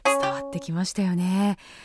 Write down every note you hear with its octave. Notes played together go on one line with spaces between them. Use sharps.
C#4 G#4
G4